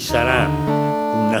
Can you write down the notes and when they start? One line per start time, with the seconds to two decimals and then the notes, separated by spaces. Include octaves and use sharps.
0.09 D#2 D#4
0.28 F#4
0.38 D3 D#4
0.67 A3 D4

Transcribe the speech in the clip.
sarà una